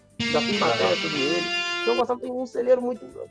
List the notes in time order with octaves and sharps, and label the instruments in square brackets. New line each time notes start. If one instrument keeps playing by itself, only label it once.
[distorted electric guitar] A#3
A3
G3
F4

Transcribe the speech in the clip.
Já fiz matéria Aham. sobre ele. São Gonçalo tem um celeiro muito.